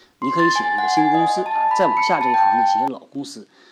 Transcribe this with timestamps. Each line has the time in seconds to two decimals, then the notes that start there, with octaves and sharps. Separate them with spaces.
0.22 C6
0.39 A6
0.56 G#5
0.78 F#5
0.97 G#5
1.14 D#5
1.46 A5
1.71 B5
1.97 C#7
2.21 A5
2.34 G5